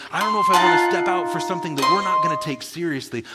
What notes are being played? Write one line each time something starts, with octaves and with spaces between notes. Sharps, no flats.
C6
D#4 F4 F#5 A5
D#5 C6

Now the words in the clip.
I don't know if I want to step out for something that we're not going to take seriously.